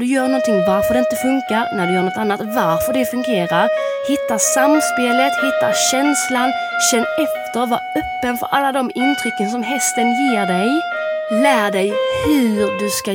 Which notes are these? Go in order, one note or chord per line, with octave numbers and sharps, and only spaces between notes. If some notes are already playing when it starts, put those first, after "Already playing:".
D#5
F#5
F5
F#5
D#5
D#5
D#5
C#5
D#5
F5
F5
D#5
F5
F#5
F5
F5
D#5
F#5
F#5
F#5
F#5
F5
D#5
D#5
C5
A#4
C5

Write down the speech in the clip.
du gör någonting, varför det inte funkar, när du gör något annat, varför det fungerar. Hitta samspelet, hitta känslan, känn efter, var öppen för alla de intrycken som hästen ger dig. Lär dig hur du ska